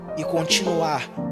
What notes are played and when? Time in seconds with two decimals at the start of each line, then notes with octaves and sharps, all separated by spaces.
0.08 D#5
0.22 C#5
0.37 C5
0.50 G#3 A#4
0.66 G#4 C5